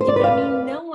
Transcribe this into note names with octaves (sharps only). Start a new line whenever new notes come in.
C5
D5
B4
F5